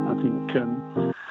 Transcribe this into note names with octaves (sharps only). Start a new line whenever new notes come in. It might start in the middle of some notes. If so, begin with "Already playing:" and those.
Already playing: D#3 G#3 C4
C3 F3 A#3